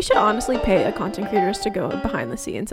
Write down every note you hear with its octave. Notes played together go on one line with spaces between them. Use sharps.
D4 G4 G#4 A#4 F#5
D4 A4 A#4 D5
C4 E4 F4
G3
G4
C#4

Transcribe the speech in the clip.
should honestly pay a content creators to go behind the scenes